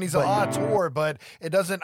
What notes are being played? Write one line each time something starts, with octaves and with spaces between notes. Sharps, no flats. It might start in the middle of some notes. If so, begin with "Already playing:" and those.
C3 D4
A2
D4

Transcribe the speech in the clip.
He's But- an auteur, but it doesn't.